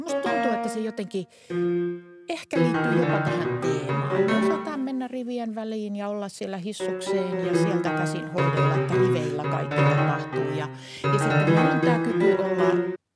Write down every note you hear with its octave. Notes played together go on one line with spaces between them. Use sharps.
C#4
A#3
F3
E3
D#3
F3
E3
D3
D#3
A#2
B2
C3
C#3
F#3
G3
A3
G3
F#3
G3
F#3
F3
E3
F3
D#3
C#3
C#3
C3
B2
C#3
D3
C#3
D3
D#3
C3
C#3
D#3
D3
E3
D#3
E3
F3
G3
F#3
F#3
F#3
F3